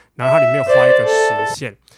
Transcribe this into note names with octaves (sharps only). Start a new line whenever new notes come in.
E5
C5 D5
A4